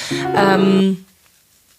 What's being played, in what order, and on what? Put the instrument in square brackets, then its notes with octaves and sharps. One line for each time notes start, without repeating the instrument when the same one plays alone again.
[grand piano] C#3 F4
F#4
A4
E3 G#4
G#4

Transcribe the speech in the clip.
Ähm,